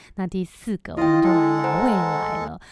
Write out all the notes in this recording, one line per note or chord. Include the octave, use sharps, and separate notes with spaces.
E4 F4 D#5 G5
G#3 A4
C5 F#5 A#5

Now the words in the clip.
那第四个，我们就来聊未来了。